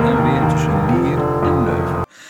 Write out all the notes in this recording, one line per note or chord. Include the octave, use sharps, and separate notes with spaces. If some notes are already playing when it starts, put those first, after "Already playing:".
Already playing: F1 D#2 D#3 A#3
D#3
D#2
F1
F3
D3
F2
F#1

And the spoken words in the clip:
en weer tussen Lier en Leuven.